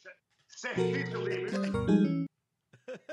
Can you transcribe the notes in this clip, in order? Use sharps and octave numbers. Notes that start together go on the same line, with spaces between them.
B2 F3 F#4 A4 A#4
G3 C5 D5 D#6
D2 G2 B2 A#4 C#6 F6
F3 G3 G#3 D#4 G#4 A4
E3 C#4